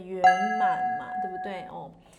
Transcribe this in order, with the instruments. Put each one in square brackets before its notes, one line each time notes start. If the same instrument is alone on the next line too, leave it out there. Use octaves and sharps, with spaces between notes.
[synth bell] F#5 G#6